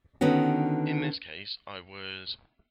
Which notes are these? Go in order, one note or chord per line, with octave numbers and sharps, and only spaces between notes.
D3 D#3 B3 C#4 F#4